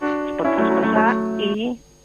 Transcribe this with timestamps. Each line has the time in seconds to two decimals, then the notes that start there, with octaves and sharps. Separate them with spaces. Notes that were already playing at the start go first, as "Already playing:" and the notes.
Already playing: D4 F#4
0.44 C#4 E4
0.57 F#3 A3
0.70 F#3
0.83 F#3 A3
0.96 F#3 A3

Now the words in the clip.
es pot traspassar i,